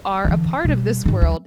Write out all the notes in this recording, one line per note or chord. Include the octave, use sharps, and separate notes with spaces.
D3 E3
B2 G3
G#2 D#3
D2 F#3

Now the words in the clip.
are a part of this world.